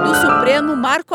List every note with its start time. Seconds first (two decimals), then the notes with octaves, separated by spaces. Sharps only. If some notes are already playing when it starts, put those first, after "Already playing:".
Already playing: D3 F3 G#3 D#6 F6
0.13 F#6
0.21 F6
0.29 D6 E6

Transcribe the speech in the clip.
do Supremo Marco